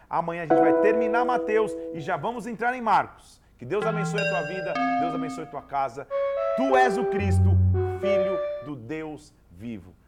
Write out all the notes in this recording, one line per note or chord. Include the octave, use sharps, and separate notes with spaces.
E4 B4 F#5
E3
D5
C4
C#5
E5
G4
F#2
F#4
D5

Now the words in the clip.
Amanhã a gente vai terminar Mateus e já vamos entrar em Marcos. Que Deus abençoe a tua vida, Deus abençoe a tua casa. Tu és o Cristo, Filho do Deus vivo.